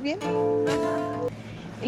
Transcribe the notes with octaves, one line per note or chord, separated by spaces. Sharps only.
A2 F3 D4
E4
F4
F4
B2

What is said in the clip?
bien. Y